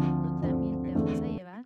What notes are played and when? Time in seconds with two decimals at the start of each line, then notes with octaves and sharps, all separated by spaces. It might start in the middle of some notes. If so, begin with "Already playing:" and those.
Already playing: D2 D3 F3 C4
0.42 D2 D3 F3 C4
0.95 E2 D3 A3 C4